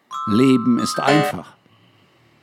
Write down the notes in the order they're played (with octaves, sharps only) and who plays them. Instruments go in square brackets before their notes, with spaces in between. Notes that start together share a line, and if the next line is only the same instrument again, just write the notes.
[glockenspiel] C6 D6 E6
D#6
G6
[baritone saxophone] G#3 [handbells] D5 F#5 [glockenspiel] A#6 B6 E7